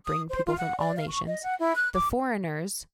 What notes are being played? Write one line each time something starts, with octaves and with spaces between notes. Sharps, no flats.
D#6
C5
F4
F#5
D5
F5
C#6
D#5
F#5
E4
F#6
D6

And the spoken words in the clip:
bring people from all nations, the foreigners